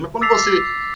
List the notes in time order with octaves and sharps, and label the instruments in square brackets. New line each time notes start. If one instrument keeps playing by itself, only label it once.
[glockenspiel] D6 E6 A6 B6 C7 F7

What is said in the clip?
mas quando você